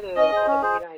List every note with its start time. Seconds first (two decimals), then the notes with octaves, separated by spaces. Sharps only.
0.16 C#4 D#5
0.32 G#4 C5
0.47 C#4
0.62 G#4 C5